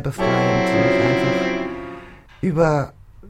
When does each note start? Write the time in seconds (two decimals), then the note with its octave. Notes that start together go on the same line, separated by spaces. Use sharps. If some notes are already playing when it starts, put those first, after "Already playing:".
0.18 F#3 C4 E4 G4 A4 C#5
0.73 C#3 F3 C#4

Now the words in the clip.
befreiend, mich einfach über